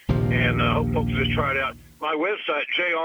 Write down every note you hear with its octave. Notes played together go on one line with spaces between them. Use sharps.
A#1 D#2 C3 F3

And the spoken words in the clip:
and I uh, hope folks just try it out. My website,